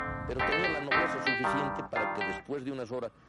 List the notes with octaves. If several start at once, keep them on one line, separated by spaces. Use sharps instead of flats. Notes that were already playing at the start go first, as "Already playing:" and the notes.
Already playing: F2 D3 A3 C4 D#4
F2 D3 A3 C4 D#4 G4
A4
G4
F2 D3 A3 C4 D#4 G4
G4
G2 D#3 G3
G2 D#3 G3 F4
G4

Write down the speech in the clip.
pero tenía la nobleza suficiente para que después de unas horas,